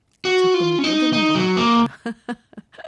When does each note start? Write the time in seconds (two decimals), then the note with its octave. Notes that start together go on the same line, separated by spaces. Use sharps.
0.25 F#4
0.54 F4
0.78 C#4
0.84 D#4
1.13 D#4
1.35 F#3
1.57 A#3